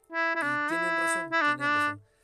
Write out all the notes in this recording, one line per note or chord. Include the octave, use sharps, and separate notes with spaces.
E4
E4
D4
E4
E4
D4
D4